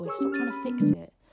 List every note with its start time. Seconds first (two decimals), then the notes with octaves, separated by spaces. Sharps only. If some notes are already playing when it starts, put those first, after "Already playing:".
0.05 G#4 A#4 C#5 G#5 C#6 E6
0.19 C#4 G4
0.32 F6 A6 D#7
0.50 B5
0.65 B3 A#4
0.80 D3 F#3 G#3 A3 D4 B4